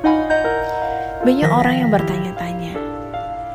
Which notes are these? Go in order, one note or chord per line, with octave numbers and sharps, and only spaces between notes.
D#4 D#5 F#5 G#5 B5
D#5 F#5 A#5 G6
D#3 F3 A#6 B6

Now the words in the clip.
Banyak orang yang bertanya-tanya,